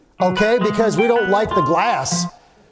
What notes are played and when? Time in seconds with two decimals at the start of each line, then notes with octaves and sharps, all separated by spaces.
0.20 F#3
0.37 B4
0.61 G#3
0.99 G5
1.16 B3
1.51 F4
2.12 F3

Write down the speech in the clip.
okay, because we don't like the glass.